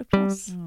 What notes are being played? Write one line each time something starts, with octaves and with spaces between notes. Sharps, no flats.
G3